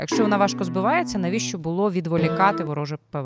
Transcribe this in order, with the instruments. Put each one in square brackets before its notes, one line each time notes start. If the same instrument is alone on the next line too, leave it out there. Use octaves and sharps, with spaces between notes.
[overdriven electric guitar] B2 [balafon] C#4 G4 A4 [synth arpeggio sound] E4 C7
[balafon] E3 A#4 [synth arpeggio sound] F3 [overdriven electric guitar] A3 [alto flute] E4